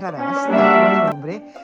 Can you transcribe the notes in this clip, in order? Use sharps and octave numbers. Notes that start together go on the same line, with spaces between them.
C#4
G3 A#3 D4 F#4 E5